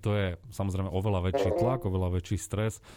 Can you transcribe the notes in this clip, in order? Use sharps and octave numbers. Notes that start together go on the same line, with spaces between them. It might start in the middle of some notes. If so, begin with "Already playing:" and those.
C#3
G2
A2
G#2
F3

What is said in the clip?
To je samozrejme oveľa väčší tlak, oveľa väčší stres